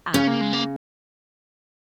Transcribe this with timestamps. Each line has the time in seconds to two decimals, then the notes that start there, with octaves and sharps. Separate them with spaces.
0.14 C#3 C#4
0.27 A#3
0.41 G#3
0.53 A#3